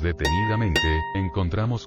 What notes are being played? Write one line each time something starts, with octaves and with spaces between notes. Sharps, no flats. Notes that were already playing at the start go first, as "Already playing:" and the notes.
A#5
A#5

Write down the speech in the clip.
detenidamente, encontramos